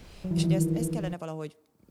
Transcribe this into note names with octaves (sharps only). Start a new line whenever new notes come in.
F#3
E3
D#3
E3
D#3